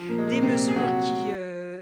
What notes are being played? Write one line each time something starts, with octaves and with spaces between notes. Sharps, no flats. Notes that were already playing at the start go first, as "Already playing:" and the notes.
Already playing: F3
A#2 A#3
G#3
A#2 A#3
C3 C4
A#2
G#4
C3 F#3 F#4